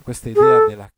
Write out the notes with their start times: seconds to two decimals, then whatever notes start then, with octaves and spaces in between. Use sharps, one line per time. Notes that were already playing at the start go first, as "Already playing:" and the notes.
0.36 G#4
0.43 A4